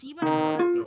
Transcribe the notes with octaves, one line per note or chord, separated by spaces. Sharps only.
D#3 D#4
F4